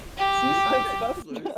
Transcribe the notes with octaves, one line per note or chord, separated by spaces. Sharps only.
G4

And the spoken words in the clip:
Milf